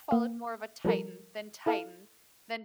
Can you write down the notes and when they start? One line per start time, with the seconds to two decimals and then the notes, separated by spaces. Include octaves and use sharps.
0.11 A#3 F5
0.85 F3 G3 A4 A#4
1.66 E4 A4 F5 A5 F6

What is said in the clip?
followed more of a tighten then tighten then